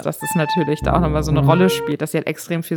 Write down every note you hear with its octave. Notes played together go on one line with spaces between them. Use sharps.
A5
C2
C#3
A#4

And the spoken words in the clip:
dass das natürlich da auch nochmal so eine Rolle spielt, dass sie halt extrem viel